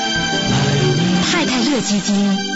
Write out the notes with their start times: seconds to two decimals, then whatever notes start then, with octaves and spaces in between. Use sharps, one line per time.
0.15 E3 A#3 C#4
0.46 B2 G#3 B3 G#4
0.61 G#4
0.76 B2 F#3 A#3 C#4 F#4
0.91 E4
1.06 E3 A#3 C#4 E4
1.19 D#4
1.31 E4